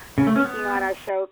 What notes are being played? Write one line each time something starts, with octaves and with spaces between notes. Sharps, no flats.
C#3
A3
C#4
B3